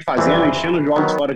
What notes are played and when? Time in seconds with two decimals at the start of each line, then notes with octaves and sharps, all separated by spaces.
0.17 F2 C3 E3 G3 C4
0.96 D#3 F#3 B3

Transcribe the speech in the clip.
fazendo, enchendo os jogos fora